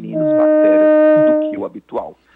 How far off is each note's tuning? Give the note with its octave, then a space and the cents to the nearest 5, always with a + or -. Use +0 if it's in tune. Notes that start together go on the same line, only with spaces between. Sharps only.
D#4 -20